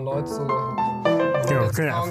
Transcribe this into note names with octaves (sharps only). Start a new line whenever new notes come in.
E2
A3
A3 C6
E1
A5
E1
E3 D5
G1 C5
D5
F2 C5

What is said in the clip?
neu so genau, okay.